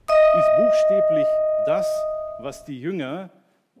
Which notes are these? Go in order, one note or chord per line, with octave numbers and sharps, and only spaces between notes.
D#5 E5 D#6